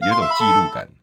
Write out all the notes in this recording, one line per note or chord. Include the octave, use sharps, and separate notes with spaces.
F5
C6
E5
B5
A4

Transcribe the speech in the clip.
有一种记录感。